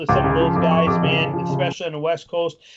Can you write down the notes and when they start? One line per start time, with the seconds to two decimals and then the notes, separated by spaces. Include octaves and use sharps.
0.09 C#2 D6
0.24 C#3
0.40 F3
0.56 F2 D6
0.71 F2 C#6
0.87 F2 D6
1.03 C#3 D6
1.18 C#3
1.33 F3
1.50 C#3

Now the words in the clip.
of some of those guys man especially on the west coast